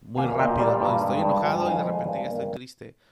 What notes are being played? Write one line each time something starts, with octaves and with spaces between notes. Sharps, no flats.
A#3 F5 G#5
A#2 D#5 G5
G3 D5 F5
G2
G#3
G2
F3 G#5
F2 F5 G#5
G#3
G2
A#3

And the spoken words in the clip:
muy rápido, ¿no? Estoy enojado y de repente ya estoy triste